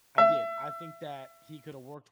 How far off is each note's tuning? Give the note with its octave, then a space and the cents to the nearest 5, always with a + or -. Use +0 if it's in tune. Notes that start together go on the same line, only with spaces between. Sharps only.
E5 +25